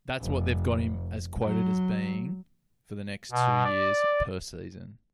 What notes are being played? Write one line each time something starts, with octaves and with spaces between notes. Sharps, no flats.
F1
F#3
B2
D5